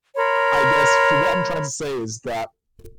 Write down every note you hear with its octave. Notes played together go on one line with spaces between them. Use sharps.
A#4 C#5 B5 C6